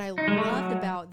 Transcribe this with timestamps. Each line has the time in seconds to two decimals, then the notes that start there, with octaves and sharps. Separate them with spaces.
0.18 D#4
0.28 G#3
0.38 A3
0.48 F#3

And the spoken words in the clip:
I loved about